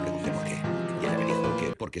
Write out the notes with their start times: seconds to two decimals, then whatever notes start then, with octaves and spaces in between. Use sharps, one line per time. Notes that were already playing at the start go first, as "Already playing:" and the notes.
Already playing: F#2 D3 F3 D#5
0.24 G#2 D#3
0.64 E2 C3 F3
1.04 A2 E3 D5
1.18 C5
1.30 B4
1.44 A#2 F3 B4